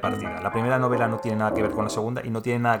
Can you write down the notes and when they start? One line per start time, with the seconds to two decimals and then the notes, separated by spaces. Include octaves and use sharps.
0.03 G#1 B3 A4 D#6 A#6 F#7
0.23 D#5 G#5 D6 F#6 C7 D7
0.52 G5 A5 C6 G#6
0.69 A4 D#6
0.91 C#4 F#4 C5 G#5 A5 C6
1.51 D#2 C4 D4 E4 C#5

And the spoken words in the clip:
partida. La primera novela no tiene nada que ver con la segunda y no tiene nada